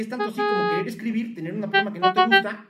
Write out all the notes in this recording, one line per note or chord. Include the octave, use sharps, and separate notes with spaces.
G#4
G#4
G4
F#4
F#4
G4